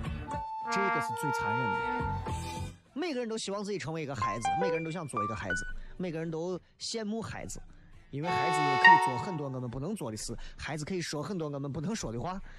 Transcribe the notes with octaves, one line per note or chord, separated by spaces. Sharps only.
A5
A#3
A#4
C6
G5
B4
D7
D6
F#6
F#4 A4
A#5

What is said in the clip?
这个是最残忍的。每个人都希望自己成为一个孩子，每个人都想做一个孩子，每个人都羡慕孩子，因为孩子可以做很多我们不能做的事，孩子可以说很多我们不能说的话，